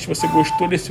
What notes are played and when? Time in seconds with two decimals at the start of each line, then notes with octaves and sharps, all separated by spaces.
0.20 A5